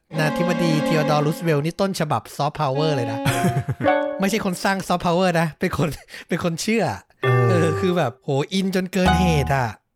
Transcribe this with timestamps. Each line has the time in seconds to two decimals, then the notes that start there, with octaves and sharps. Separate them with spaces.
0.13 G3 A#3 C#4 C5
2.75 C#4
3.26 B2 F4
3.84 D4 C#5 F#5
7.24 G4
9.06 D#2 G#3 F#5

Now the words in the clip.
นาธิบดีทีโอดอร์รูสเวลต์นี่ต้นฉบับซอฟต์พาวเวอร์เลยนะไม่ใช่คนสร้างซอฟต์พาวเวอร์นะ เป็นคนเป็นคนเชื่อเออ เออ คือแบบโหอินจนเกินเหตุอะ